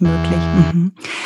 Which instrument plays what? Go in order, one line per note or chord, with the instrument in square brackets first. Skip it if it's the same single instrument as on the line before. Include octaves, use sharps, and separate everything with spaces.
[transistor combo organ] E2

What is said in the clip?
möglich. Mhm.